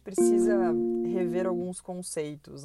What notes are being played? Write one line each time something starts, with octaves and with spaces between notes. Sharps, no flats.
A#3 F4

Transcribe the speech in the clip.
precisa rever alguns conceitos,